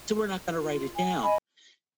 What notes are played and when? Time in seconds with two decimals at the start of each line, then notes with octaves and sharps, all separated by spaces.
0.60 F4
0.95 G#5
1.22 D#5 G#5 B5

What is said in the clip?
so we're not going to write it down.